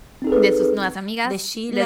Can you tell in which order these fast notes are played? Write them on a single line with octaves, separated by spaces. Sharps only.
C4 D#4 A4 G#4 B4